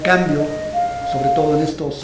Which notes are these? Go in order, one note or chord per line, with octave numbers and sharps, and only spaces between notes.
D#5
D#5
F5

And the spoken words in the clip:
cambio, sobre todo en estos